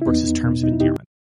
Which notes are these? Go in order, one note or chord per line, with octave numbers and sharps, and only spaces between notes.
E4
E2 B3 D#4
B2
D#4
E4
D#4 G4